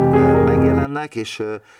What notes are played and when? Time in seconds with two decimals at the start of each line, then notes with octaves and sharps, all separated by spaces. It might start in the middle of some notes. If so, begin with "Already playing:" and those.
Already playing: F1 E3 G4
0.13 F2 G#4
0.34 F2 A#4
0.55 F2